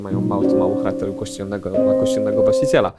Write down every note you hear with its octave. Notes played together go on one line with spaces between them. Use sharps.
A#2 F#3 D#4
C#4 F#4 C5 D5
C4 C5 D#5
C5